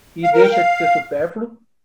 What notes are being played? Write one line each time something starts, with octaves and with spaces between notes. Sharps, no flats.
F5
A#4
G5
F5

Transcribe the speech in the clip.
e deixa de ser supérfluo,